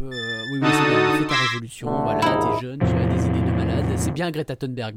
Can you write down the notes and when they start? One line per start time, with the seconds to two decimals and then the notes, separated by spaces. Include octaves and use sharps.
0.11 A6
0.61 D3 D#4 F#4 A4 A5 D#6
1.28 C6 D6 E6 G#6 A#6 B6
1.82 A1 D3 A3
2.22 A#1 D#2 G#2 D#4 E4
2.81 E2 A2 C3 F3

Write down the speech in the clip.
euh, oui, oui, c'est bien. Elle est fait ta révolution. Voilà, t'es jeune, tu as des idées de malade. C'est bien Greta Thunberg.